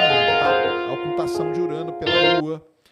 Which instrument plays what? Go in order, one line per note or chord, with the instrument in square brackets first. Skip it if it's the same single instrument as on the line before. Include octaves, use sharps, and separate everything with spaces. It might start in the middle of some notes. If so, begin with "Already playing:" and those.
Already playing: [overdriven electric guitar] F4 [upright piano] D#5 F5 F#5
[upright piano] G#4
A#4
G#4 C5
A#4
G#4
[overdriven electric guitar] F4 [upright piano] A#4
[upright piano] C5
A#4